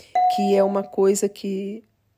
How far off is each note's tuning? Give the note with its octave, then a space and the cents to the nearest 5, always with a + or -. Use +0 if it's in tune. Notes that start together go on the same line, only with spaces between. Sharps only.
F#5 -20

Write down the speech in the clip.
que é uma coisa que